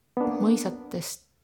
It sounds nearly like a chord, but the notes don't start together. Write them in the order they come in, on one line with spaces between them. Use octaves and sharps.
B3 D4 A#3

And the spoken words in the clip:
mõisatest